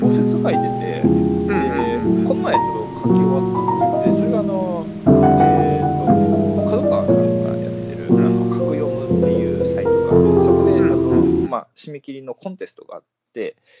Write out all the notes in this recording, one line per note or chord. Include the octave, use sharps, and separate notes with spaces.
B2 G#3
G5
E2 C#3 F3 G#3
G#5
A5
A2 F#3
A#5
A#2
F#3
B5
A#5
F5
D#5
G#2 E3 G3
F2 D3 G3 E5
F#5
F#5
F#5
F#5
G2 E3 G#3 F5
E5
D#5
D5
A#2 F3 G#3 C#5
A#2 F#3
C5
C5
F2 C3 F3 G#3 B4
B4
B4
B4
A#4
F2 C3 F3 A4
G#4
G4
F4
E4
E2 C#3 F3 F#4